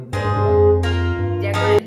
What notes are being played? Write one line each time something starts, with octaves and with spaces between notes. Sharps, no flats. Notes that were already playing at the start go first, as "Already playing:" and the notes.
G2 G#3 D4 G#4 C5
G2
G2
F2
A#3 F4 A#4
G2
F3 G#3 D#4 G#4